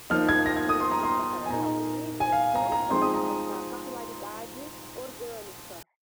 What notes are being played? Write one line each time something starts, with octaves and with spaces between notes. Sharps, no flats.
F3 A#3 D#4 F6
G#6
A#6
G#6
D#6
C6
A#5
C6
G#5
A#2 A#3 D#4 A#5
G#5
F5
A#5
A#5
F3 G#3 C4 D#4 C6
D#6
A#5